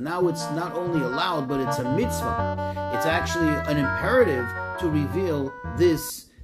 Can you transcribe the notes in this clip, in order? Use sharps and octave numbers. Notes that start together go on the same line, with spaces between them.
E3 D4
A#3
A#3
F#3
D3
E3 A#4
A#3
A#3
A#3
C#3 D4
B2
D4
A#2
E2 D4
A#3
E2
F#2 D4
D4
D4
G4
F#2 E4
E2
E4
E2
E5
E4
E2
F#2 A#4
E2 C#4
F#2 F#4
A#4
F#3
E4
E2
F#2 G4
F#3
B4
B4
E2 A#3
F#2
B4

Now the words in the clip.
now it's not only allowed, but it's a mitzvah. It's actually an imperative to reveal this